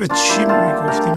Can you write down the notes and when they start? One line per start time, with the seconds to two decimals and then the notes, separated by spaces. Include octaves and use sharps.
0.09 A#3 D4 F4
0.29 G3 E4 G4
0.48 D3 F4 A4
0.68 D3
0.87 A3 G4 A#4